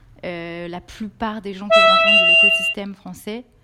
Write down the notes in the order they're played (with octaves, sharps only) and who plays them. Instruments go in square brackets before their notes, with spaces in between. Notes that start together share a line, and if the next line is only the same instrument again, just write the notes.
[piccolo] E5
F7